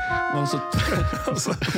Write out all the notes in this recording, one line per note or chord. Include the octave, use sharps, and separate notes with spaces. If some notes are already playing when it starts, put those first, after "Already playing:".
Already playing: F#5
F4
D#5